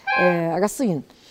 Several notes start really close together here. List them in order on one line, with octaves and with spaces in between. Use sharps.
G5 G#5 C5